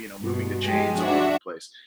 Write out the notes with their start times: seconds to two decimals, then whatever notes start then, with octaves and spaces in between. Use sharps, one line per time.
0.19 G2 B2
0.63 F3 G#3 G4 G#5
0.98 D4 F#4 E5